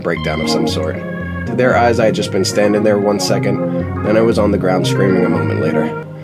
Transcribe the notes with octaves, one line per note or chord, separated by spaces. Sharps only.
D#2 C6
D#3 A#3 C#4
F#2 C#5
F3 G#3
F2
C3 F#3 A#3
C5
F#2 A#4
C#3 F3
G#2 A#4
F#3 C4 F4
F#4
A#2 G#4
F#3 C#4
F#4
C3 G#4
F3 C4
F#2 F#4
G#4
F3 G#3 C4 F#4
F2
C#3 G#3
C3 A#4
C5
F#3 A#3 C#4 A#4
G#2 A#4
D#3 A#3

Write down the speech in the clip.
breakdown of some sort. To their eyes, I had just been standing there one second, then I was on the ground screaming a moment later.